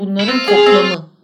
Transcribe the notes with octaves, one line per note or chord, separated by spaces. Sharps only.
E4
C4 F4
G#4
C4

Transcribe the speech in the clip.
bunların toplamı